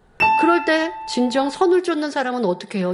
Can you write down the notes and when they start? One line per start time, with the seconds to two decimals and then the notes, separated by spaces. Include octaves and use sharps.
0.20 A5 E7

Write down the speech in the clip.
그럴 때 진정 선을 쫓는 사람은 어떻게 해요?